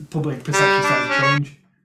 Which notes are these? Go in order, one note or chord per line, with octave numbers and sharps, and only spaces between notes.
G3
D4
C#4
C#5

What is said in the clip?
public perception started to change.